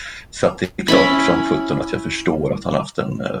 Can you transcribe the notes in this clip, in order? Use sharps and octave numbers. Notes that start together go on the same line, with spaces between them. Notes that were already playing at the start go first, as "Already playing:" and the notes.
C#4 E4 B5